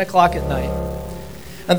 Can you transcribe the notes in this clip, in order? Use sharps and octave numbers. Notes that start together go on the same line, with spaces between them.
C#2 F3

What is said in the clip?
o'clock at night. And